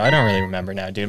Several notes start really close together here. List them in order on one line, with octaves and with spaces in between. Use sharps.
B6 A#5 A#6